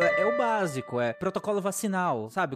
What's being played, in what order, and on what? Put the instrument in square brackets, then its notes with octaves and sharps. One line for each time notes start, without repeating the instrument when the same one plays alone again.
[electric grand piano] D5 B6